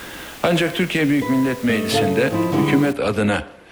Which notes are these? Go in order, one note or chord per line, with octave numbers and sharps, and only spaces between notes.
B4
A3 D#4
C#3 A4 F5
D#3 F3 E4
D3 G3 G#3 B3 D4 E4